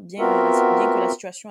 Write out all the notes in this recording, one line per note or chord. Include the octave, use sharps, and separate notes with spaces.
B3 C4 F4 F#4 A#4 E5